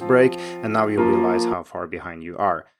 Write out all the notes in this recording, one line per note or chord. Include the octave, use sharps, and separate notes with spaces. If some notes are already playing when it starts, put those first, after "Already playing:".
Already playing: F3 C4 F4
F3 A#3 F4 A#4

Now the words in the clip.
break, and now you realize how far behind you are.